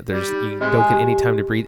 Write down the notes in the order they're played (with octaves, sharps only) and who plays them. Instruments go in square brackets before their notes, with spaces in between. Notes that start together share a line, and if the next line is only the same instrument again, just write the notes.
[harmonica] G3 [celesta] D5
[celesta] D#4
G4
[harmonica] C3 G#3 [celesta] D#5
[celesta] G#5
G4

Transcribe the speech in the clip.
There's you don't get any time to breathe.